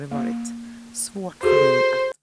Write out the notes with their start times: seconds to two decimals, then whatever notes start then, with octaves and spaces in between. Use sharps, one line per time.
0.11 A#3
1.43 F#4 G#4 A4 C5